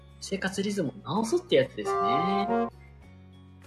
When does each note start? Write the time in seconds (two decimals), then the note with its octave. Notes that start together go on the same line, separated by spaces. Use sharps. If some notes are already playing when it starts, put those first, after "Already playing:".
1.85 G4 D5 F5 C6
2.11 G#3 F4 C5
2.48 F#3 A#3 A#4 C6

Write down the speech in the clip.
生活リズムを直すってやつですね。